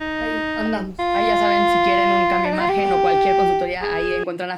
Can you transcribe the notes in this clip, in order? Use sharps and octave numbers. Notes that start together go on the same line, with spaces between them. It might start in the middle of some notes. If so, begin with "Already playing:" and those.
Already playing: D#4
F4
D4
D#4
F4
G4
G#4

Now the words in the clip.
ahí andamos. Ahí ya saben, si quieren un cambio de imagen o cualquier consultoría, ahí encuentran a